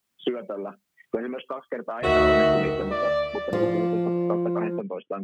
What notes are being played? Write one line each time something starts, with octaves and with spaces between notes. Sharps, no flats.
D2 D#3 F#4 E5
D5
F3